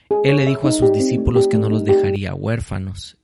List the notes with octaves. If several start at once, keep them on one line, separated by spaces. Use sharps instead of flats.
G#4
C#5
E5
D#4
G4
C4
A3
G4
A3
D#4
G4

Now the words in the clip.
Él le dijo a sus discípulos que no los dejaría huérfanos.